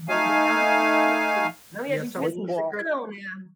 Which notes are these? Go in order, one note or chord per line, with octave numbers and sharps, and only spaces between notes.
A3 D#4 F5 G#5